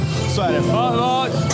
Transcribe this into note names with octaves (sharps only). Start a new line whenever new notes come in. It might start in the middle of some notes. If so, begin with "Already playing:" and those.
Already playing: F2 D3 F3
C3 F3 A#3 F4